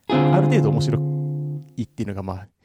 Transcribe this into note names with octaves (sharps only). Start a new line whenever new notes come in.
D3 C4 F4 G#4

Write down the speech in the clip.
ある程度面白いっていうのが、まあ、